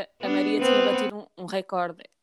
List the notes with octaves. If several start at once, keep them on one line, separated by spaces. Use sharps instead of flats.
B3 D4
B3 C4 B4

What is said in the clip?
a, Maria tinha batido um, um recorde,